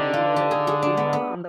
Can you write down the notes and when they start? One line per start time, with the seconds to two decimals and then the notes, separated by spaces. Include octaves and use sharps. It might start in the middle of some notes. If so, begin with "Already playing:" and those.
Already playing: D3 C4 D#4 G4
0.13 F4
0.36 G4
0.51 G#4
0.67 G#4
0.82 D4
0.97 B3
1.13 B3